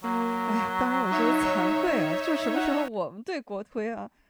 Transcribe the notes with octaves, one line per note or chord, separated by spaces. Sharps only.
F#3 A#3
D#4 C#5 E5
F#5